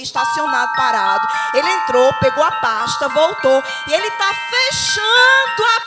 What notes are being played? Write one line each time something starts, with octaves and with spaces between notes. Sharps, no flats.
A#5 D6 G6
A5 E6 G6
A5 E6 A#6
A5 D6 F6
F6 A6 D7
A5 C6 E6 A#6 F7
E6 A6 E7 G7
A5 E6 G6
A5 E6 A#6 F7
A#5 D6 F6
C6 G6 C7 E7
G6 D7 F7
G6 D7 G7
A#5 E6 A#6 D7
G6 C7 E7 G7
G6 C7 F7
G6 D7 G7
A#5 F6 A6 E7
E6 A#6 F7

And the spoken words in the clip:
estacionado, parado. Ele entrou, pegou a pasta, voltou. E ele está fechando a